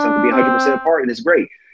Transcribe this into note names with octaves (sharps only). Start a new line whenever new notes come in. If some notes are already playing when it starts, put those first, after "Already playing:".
Already playing: D4
C4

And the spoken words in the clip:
Some could be 100% apart and it's great.